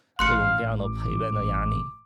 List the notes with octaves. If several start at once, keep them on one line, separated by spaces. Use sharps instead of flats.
A1 F5 C6 F#6 C#7
D6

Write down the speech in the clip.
各种各样的陪伴的压力。